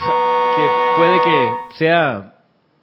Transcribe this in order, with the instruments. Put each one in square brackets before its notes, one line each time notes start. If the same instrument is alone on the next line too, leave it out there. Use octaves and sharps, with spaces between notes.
[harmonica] B3 A#5 C#6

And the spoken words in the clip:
que puede que sea